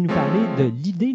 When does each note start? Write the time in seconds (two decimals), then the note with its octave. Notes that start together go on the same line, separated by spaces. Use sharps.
0.08 F3 G#3 A3 C4 A4 C#5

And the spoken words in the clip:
nous parler de l'idée